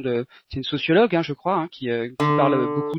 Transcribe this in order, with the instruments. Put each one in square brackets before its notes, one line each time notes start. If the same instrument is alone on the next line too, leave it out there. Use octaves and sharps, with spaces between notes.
[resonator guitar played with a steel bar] D3